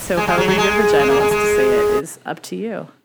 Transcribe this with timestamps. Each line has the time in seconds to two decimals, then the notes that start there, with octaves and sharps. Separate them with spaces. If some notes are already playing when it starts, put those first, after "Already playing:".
0.17 G#3
0.28 G#3
0.38 F#3
0.48 F#3
0.58 G#3
0.99 G#3
1.10 A#3
1.20 G#3
1.31 G#3